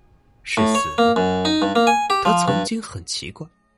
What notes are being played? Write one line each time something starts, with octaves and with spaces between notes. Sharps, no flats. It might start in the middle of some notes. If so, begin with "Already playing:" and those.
A2
C#5
A#3
F#2
D#4
G2
A#3
G#5
G4
F3
G2